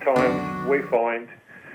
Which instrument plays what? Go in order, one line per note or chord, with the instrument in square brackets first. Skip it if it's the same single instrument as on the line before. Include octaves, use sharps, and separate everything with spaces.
[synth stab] C#2 F#2 D3 [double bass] D#3 F#3 [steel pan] B3 [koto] D4 F#4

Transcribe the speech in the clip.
times we find